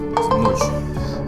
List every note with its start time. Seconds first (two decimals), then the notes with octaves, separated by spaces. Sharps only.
0.17 A#4
0.31 C5
0.45 C5
0.61 D5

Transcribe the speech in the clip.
ну, ночью.